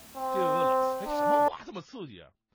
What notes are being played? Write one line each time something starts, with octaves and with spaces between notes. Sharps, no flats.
C4
D4